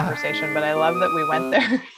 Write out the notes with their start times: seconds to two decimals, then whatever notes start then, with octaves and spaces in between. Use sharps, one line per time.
0.12 D4
0.30 G#2
0.76 B2 D6
0.95 D#6
1.32 C3